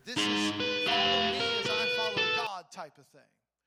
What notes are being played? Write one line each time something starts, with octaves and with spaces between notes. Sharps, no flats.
D#4 G#4
B4
G4 F5
A#4
B4
A4